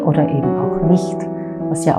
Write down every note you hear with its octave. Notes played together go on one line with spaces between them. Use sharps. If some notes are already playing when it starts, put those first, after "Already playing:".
Already playing: A3 C4 D4
E3 E4
F#3 F#4
G3 G4
E3 E4
E3 E4